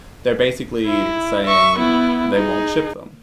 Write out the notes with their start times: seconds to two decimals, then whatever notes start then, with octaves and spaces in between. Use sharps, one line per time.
0.86 E4
1.46 E5 C#6
1.78 B3 E4
2.34 D#4 G#4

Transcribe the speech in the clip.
they're basically saying they won't ship them.